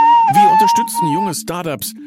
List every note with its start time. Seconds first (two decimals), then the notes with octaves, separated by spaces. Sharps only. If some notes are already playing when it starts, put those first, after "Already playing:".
Already playing: A#5
0.28 G5
0.34 G#5
0.50 A5
0.64 A#5
0.95 A#5
1.10 A5